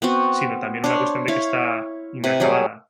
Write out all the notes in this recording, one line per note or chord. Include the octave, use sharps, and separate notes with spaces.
B3 C4 F#4
D4 C5 C#5
E4 C#5 F5
C3 B4
F#3 G3 G#4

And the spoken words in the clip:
sino también una cuestión de que está inacabada.